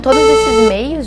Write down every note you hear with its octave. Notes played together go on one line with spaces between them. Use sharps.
A4